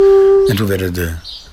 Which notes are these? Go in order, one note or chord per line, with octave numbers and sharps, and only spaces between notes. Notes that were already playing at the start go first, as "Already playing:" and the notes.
Already playing: G4